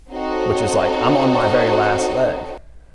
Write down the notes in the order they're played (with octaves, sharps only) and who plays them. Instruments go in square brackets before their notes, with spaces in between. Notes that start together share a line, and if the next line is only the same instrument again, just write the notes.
[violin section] C4 D#4 F#4 A4 C#5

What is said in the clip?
which is like, I'm on my very last leg.